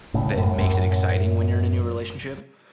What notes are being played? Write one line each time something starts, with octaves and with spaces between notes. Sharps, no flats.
A2 C#3
F#2 A2
F#2 A2